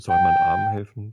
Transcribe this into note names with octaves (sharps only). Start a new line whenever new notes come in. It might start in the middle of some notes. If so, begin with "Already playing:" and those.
G5